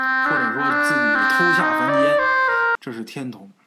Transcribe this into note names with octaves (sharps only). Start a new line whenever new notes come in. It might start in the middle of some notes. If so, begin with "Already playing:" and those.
Already playing: C4
D4
C4
C4
D4
C4
D#4
D5
C5
A#4